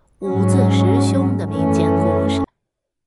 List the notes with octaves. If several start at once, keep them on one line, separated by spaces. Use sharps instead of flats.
G#2 F#3 C#4
F#2 E3 A3 C#4